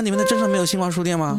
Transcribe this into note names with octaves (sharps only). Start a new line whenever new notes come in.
C5